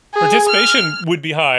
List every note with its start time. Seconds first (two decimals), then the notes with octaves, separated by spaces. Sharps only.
0.15 G#4
0.49 F6